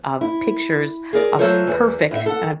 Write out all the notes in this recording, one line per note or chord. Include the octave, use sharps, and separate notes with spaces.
E4
G#4 A#4 D5
F#3 A3 F4 A4 C5 C#5
E2
A2 E5
A4 F#5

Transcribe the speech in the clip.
of pictures of perfect and i've